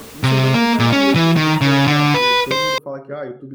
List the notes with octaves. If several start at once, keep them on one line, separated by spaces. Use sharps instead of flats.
C3
A#3
A#2
C#4
E3
D#3
C#3
D3
B4
C5